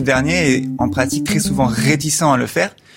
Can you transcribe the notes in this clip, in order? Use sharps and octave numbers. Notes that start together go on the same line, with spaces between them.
D#2 C4
C#3 C4
F#2 D4
C#4
D3 D4
G#3
D2 G3
A3
C#3 A3